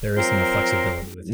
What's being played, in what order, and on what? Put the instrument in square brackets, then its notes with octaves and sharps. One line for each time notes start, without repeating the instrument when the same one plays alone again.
[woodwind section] F3 F#3 C4 A#4 C6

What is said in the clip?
There is no flexibility with him.